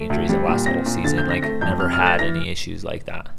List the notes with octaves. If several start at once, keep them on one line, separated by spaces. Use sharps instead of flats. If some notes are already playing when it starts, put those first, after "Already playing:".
Already playing: A3
D2
G3
A#2
C4 A#6
A#2
D3 A6
G6
C4
A#6
A3 A#6
F2 G6
C3 F6
F6
A3
A6
E3 A#6